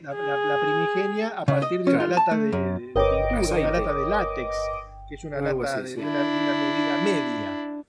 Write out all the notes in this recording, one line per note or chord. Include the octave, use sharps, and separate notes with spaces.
G#4
C#3
D#5
C#4
F4
A5
A3
F#2
G1 A#4 B4 C#5 D#5 G5 D6
D4 E4